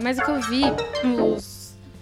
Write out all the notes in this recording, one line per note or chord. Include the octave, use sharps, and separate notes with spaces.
A4 C#5 F5 F#5
D6 E6 G6 G#6 A#6 C#7
G1 C2 D3 D#4 F#5 G#5
A#4 E6 A#6
D5 C6 G6
D3 F3 A3 C4 D#4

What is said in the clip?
Mas o que eu vi, os,